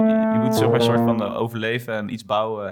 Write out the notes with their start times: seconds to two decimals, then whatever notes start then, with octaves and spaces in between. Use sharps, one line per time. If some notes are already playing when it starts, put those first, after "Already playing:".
Already playing: A3
0.57 A2
0.66 A#2
0.80 A#2
0.95 A#2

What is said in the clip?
je moet zeg maar een soort van eh, overleven en iets bouwen.